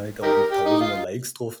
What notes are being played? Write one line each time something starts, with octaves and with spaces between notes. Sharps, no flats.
D#4 G4 A#4
G4
D#4
F4